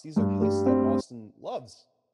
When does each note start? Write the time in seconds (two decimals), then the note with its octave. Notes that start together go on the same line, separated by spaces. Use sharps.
0.16 G2
0.41 G3
0.66 C4